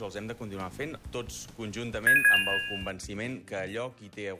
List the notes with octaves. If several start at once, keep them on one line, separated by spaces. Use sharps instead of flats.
G#6
D#7
G#6
F7